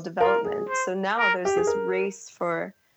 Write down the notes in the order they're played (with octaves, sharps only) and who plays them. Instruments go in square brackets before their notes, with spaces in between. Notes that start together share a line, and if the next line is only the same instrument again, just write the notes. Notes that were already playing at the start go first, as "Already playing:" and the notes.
[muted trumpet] F4 [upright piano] A#4
[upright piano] G#4
[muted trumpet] C5
A#4
[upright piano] G4
G#4
A#4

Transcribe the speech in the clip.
development. So now there's this race for